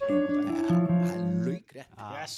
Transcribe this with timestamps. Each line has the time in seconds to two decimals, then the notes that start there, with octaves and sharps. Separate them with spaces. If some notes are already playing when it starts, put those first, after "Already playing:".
Already playing: C#5
0.10 D4
0.29 D4
0.49 E4
0.70 F3
0.89 F3